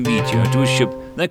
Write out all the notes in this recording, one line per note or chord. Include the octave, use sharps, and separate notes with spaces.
D3
C3
A#2
C3